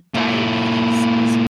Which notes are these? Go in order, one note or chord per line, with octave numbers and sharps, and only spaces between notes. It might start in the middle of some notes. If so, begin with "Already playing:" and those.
A#2 E4